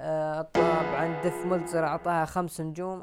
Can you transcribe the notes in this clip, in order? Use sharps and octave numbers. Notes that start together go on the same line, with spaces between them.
C2 F3 G#4 B4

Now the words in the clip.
طبعا ديف ملتزر أعطاها خمس نجوم